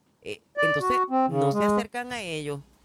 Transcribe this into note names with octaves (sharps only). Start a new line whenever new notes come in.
D5
F#4
C4
C#3
G#3